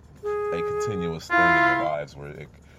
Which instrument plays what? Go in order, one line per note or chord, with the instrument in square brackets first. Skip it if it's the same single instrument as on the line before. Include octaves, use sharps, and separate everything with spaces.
[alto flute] G#4
[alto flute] E4 [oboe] F4 [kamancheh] F5 C6